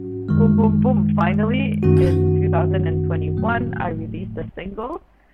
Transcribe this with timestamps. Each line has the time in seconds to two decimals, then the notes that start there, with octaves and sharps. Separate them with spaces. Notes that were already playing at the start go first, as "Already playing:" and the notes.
Already playing: G#2 F#3 C#4 F#4
0.29 F#2 D#3 G#3
1.83 F#2 D#3 A3 C#4 F#4
3.37 A2 F#3 A3